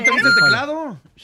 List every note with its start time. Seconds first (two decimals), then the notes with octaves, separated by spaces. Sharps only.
0.04 C7
0.11 C6
0.17 A6
0.23 F6